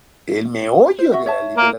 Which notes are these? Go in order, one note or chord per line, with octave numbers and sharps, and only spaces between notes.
C5
F#4 E5
C#5 E5 A5
A#3